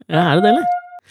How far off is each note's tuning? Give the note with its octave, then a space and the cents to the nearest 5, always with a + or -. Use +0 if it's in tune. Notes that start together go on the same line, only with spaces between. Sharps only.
F5 +30